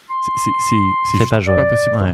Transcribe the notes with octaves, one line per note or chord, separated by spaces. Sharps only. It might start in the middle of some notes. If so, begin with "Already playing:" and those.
C6
D5